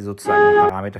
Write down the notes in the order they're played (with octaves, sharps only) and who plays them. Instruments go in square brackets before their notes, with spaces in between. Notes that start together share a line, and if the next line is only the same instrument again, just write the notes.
[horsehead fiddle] G#4